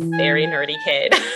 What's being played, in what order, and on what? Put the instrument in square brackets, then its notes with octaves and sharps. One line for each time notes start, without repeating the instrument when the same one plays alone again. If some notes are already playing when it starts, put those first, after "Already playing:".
Already playing: [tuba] E3
[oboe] G#5
G#5
A5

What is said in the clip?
very nerdy kid.